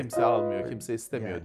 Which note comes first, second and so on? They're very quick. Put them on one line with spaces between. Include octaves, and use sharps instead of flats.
D#5 F4 B4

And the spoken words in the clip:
kimse almıyor, kimse istemiyor Yani.